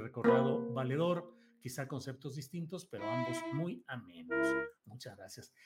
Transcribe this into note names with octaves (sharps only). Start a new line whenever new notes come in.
A#3 C4 B4
E4
C#2 E4 A#4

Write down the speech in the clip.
recordado valedor, quizá conceptos distintos, pero ambos muy amenos. Muchas gracias.